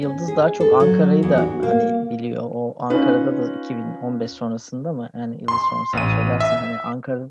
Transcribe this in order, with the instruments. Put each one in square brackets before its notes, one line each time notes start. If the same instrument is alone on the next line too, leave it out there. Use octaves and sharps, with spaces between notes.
[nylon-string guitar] C#4
G#4
A4
F#3
E2
F#4
A#3
[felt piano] C#4 D#4 F4 B4
[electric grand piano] C6
A1 D#7
E5